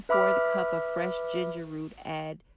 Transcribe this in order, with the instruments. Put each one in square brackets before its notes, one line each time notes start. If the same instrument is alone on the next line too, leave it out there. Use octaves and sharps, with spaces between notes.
[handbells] B4 E5 B5 D6 F6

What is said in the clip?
fourth cup of fresh ginger root. Add